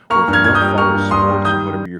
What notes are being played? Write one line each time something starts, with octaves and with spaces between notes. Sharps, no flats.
A#3 C#6 F6
G2
F6 G#6
G2 G#6
D#6 G6
G3
A#3 C#6 F6
G2
G2 C6 D#6
G3
D#3 D#6 G6